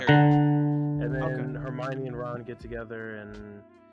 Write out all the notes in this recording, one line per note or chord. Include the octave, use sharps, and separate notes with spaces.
D3 F#5 A#5